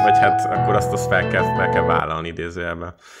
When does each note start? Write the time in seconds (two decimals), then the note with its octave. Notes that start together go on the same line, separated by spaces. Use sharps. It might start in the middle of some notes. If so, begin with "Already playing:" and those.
Already playing: A2 G#4 F#5 G#5
0.55 E2 B2 G#3
1.22 A3 A4
1.38 A3 A4
1.55 B3 B4
1.73 B3 B4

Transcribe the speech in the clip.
vagy ja. hát akkor azt, azt fel, kell, fel kell vállalni idézőjelben.